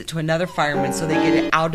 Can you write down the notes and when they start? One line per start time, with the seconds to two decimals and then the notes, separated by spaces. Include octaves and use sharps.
0.74 F#2 G3 C#4 G4
1.11 D4 E4 G#4 A4 D#5 G#5